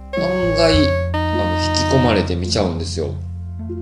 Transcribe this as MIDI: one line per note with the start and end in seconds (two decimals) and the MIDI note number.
0.13 1.09 73
1.14 2.29 63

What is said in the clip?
案外あの引き込まれて見ちゃうんですよ。